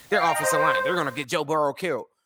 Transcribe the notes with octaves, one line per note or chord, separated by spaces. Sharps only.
F5
G5
A#5
D#5
C5